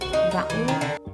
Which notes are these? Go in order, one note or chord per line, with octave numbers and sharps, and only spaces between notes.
F#4
D#4
A#5
E3
D#3
D3